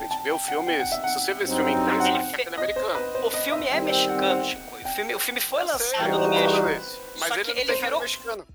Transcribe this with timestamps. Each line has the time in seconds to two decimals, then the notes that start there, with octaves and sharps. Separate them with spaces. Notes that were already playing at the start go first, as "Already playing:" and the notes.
Already playing: G5 A5
0.11 A5
0.30 G5
0.48 F#5
0.67 G5
0.79 F#5
0.92 E5
1.04 F#5
1.43 G2 F#3 C4 D#4
2.00 F#5
2.57 D#5
2.76 C5
2.95 B4
3.15 C5
3.34 D#5
3.52 E5
3.72 D#3 G3 C4 G5
3.90 G5
4.09 F#5
4.28 F#5
4.85 G5
5.98 E3 G3 D#4 F#4 G5
6.18 C5
6.37 B4
7.69 C5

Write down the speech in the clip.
A gente vê o filme. Se você vê esse filme em inglês, não, ele, fe... ele é americano. O filme é mexicano, Chico. O filme, o filme foi eu lançado sei, no México. Falando isso. Mas Só ele não ele tem virou mexicano.